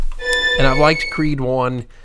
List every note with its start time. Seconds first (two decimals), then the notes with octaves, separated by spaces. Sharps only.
0.20 B4 A6
0.62 C#7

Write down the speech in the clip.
And I've liked Creed one,